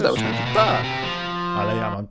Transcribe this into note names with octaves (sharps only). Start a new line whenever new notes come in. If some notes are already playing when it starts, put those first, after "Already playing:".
A2
A#2
B2
B2
C3
F3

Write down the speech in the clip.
też dałeś na. Tak, ale ja mam